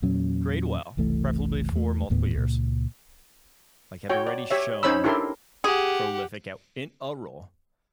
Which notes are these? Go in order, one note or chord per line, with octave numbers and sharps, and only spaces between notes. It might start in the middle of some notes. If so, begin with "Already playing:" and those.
E2 A#2 F#3 C#4
F#1 C2 E3 A3
E2 A3
D1 D#2 A2 B3
C#2 A#2
F#4 C#5 G5
D5
G4 C#5 E5
C#4 D#4 C5 C#5 B5 E6
D4 E4 G4 A4 A#4 C6
G4 G#4 F#5